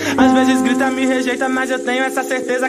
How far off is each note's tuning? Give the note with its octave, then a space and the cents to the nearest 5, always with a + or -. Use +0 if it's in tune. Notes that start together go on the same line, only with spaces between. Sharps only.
C4 -15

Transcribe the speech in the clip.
Às vezes grita, me rejeita, mas eu tenho essa certeza.